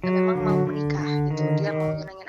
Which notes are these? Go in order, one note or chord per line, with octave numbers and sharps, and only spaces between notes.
F#3
D3
D3
D3
D#3
D#3